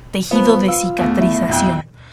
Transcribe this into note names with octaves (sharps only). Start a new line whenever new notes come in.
F3 B3 B4
F4 E6
E2 A3
E4
B1 F2 G5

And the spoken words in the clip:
Tejido de cicatrización.